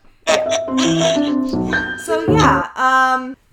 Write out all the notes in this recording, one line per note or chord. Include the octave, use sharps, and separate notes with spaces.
D#5
E5
C4
E3
E5
D4
C4
B1
G6
A4
D#2
C#4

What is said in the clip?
Yeah. so yeah, um,